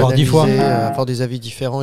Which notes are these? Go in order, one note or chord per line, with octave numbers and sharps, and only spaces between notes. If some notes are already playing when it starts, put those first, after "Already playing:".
G3 G#3
C#3 E3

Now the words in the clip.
Voir dix fois. euh, avoir des avis différents.